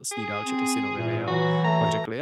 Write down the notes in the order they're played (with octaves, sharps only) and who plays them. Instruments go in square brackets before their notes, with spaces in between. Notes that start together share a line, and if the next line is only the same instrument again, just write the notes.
[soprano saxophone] G#4
[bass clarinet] C4
[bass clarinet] A#2 [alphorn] E3
[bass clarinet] E3 [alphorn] F#3 [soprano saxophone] F#4
[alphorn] A3 [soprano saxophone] A#5